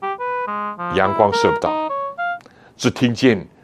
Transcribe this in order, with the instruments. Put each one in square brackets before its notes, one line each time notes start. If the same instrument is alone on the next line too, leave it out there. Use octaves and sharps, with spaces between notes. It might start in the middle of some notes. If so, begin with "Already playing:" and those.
[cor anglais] G4
B4
G#3
F3
E4
A#4
D#4
C#5
F5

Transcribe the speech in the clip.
阳光射不到，只听见